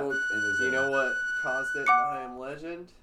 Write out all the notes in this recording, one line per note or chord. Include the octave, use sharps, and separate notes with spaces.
F#6
F#6
F#5 D6 C#7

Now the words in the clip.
a book and there's you a, know what caused it in I Am Legend?